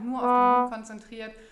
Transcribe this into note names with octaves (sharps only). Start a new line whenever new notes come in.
B3